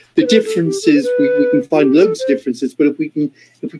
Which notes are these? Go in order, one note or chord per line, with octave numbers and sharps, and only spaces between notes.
C5
B4
A4
G4
A4
C5
B4
F4
G4
A4
C5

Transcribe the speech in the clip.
the differences we, we can find loads of differences but if we can if we